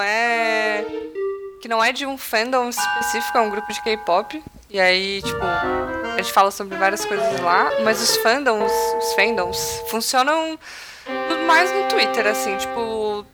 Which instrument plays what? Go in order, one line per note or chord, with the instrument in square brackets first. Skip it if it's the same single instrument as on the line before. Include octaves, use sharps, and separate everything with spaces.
[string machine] D#4 A4 A#4 [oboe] F5
[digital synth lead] G4
[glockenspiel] G#5 B5 D6 F#6 G6 F7
[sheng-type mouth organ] A#4 D5
D5 F5 F#5 A5
C4 D#4 F#4 E5
E4 C5
A#3 A#4 C6 F6 G6
D5
[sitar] E4
G#4
A3
B2
A4
C#5
A#2
A4
[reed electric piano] A#4 E5 A5
[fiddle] C4 G4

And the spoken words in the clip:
é. Que não é de um fandom específico, é um grupo de K-pop. E aí, tipo, a gente fala sobre várias coisas lá, mas os fandoms, os fandoms, funcionam no- mais no Twitter, assim, tipo,